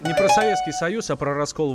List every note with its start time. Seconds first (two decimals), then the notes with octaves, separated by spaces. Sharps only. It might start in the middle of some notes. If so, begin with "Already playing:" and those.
0.05 F#5
0.17 D5
0.29 G#5
0.41 F#5